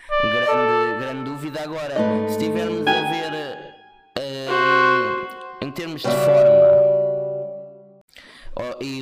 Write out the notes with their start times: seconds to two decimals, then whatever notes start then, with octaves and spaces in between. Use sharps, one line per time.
0.11 D5
0.48 A4
1.96 G#2 A3 B4 D#5
2.86 D#3 F#4 G4 G#5
4.47 F#4 C5
6.04 C#3 G3 F#4 D5 E5